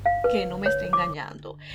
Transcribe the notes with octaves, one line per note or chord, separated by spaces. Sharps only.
F5
B4
C#5
D6